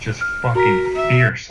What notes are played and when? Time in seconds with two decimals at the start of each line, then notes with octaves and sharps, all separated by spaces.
0.21 F6
0.55 F#4 A#4 A#5 B6
0.95 E5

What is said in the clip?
just fucking fierce.